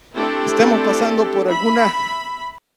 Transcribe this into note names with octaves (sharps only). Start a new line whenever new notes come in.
A3 C4 D4 E4 G4 A4
E5 B5